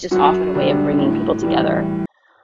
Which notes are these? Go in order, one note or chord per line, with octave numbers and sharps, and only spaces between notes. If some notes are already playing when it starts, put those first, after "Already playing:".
F#2 F#4
D3 G3
A2
E3 G3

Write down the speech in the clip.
just often a way of bringing people together.